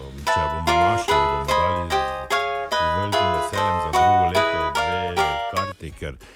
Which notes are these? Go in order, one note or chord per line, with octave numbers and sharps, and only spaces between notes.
B4 E5 A5
F4 A#4 D5 F5
G#4 B4 E5 A5
C5 D#5 G#5 B5
G4 C5 D#5 G#5
G#4 C#5 F5 G#5
B4 D#5 G#5
F4 G#4 B4 E5
A4 C5 D#5
F#4 B4 D#5 F#5
E4 G#4 B4 D#5
A#4 D5 F5
G4 A#4 D5 F5
C#5